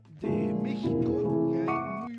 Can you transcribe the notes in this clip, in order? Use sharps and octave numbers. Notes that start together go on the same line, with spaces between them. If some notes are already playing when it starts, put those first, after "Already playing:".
A#2 D3 F3 G#3 A3
E1 F2 A#2 E4
G#4
C3 E3 A3 G#4
E5 F#5 C#6 D6 C#7 D#7